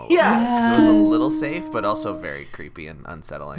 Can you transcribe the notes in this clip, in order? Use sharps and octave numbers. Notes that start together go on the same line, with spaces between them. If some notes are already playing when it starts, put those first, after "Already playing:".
D#4